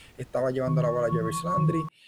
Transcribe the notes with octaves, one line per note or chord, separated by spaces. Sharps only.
D#3 C#6
E3
D#3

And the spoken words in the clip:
estaba llevando la bola a Jerry Landry,